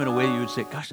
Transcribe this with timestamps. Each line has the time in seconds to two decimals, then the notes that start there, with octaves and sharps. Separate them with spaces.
0.02 D4
0.09 G#4
0.16 F#4
0.24 C#5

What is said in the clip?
in a way you would say, Gosh,